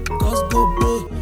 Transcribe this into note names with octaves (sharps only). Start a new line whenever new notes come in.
G#4 A#5
C#5 C#6
F4 B5
F4 C#6